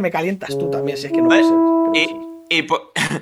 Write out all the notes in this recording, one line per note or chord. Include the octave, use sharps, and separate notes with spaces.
C#3
E4